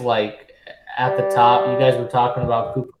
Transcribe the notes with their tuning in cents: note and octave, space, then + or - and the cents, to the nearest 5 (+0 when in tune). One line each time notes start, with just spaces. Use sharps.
G3 -10
G3 +40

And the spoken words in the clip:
like at the top. You guys were talking about Cooper